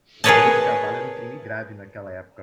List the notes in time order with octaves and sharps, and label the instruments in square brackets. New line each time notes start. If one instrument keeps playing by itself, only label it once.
[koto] G#4 A#4 B4 C#5 D#5 A5